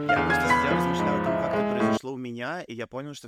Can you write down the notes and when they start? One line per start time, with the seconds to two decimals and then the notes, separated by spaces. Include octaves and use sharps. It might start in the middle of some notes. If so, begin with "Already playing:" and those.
Already playing: D3
0.09 F5 F6
0.16 E2
0.30 G#5 G#6
0.44 B3
0.50 B5 B6
0.70 F3
0.99 G#2
1.26 E4
1.53 G#3
1.80 A2